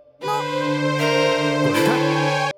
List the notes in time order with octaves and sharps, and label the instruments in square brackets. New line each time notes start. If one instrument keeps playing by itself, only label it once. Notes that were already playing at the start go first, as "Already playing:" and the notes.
[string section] D3 [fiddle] B4 [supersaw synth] C5
[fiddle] A#4 [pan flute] E5
[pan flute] E4 [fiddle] A4 B4 [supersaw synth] C#5 G5 G#5